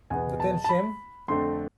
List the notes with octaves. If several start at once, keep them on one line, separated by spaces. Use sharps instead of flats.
E2 B2 B3 G#5
A5
A5
B5
F2 D3 A3 C4 C6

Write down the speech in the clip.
נותן שם.